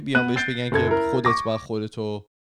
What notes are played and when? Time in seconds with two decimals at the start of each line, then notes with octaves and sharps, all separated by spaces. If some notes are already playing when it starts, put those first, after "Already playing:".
0.15 B3 F#6 D#7
0.36 G6 A6 C7 D7 G7
0.72 F#1 A4 G#6
0.88 E4 A#4
1.25 C#6 D6 A#6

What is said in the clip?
بیان بهش بگن که خودت با خودتو